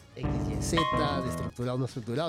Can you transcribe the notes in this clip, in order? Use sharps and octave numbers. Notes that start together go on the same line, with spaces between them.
G1 C2 D3
D#5 C6 C#6
B1 B2 D#3
F#1 F2
E2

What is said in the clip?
X, Y, Z, de estructurado, no estructurado.